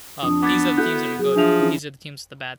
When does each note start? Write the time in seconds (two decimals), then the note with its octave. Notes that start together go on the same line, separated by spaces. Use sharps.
0.23 F2 D4 D#6
0.42 B3 D6 G#6 A6
0.77 E4 F#4 A4 F#6 G6
1.19 F#3 G#4
1.36 F3 D4 E5 F7
1.60 E3 C#4